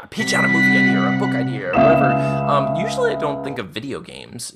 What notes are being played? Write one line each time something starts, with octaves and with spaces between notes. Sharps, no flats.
C3 G3 F#5 B6
C#2 E5 F5 D#6 E7